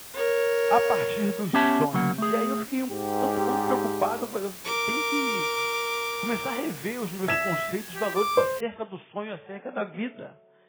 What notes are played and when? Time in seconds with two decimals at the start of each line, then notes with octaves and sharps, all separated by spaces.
0.15 A#4 C#5
1.53 B3 C#4 G4 C#5 E5 A5
1.93 D2 C#3 F#3 A#3 F#5
2.18 A3 G#4
2.89 G#2 G4
4.65 A#4 D6
7.28 E5 G#6 E7
7.95 G4
8.15 D6
8.37 C5